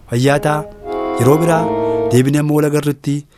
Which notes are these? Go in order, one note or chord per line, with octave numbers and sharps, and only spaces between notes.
G#3
C4 E4 F#4 G#4 F5
A2 A3 A#3 D#4 A#4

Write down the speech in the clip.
Fayyaa ta'a. Yeroo biraa deebinee amma wal agarrutti